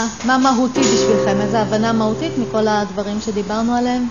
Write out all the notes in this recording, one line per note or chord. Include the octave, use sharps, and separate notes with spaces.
C3 G3 D#4 F#4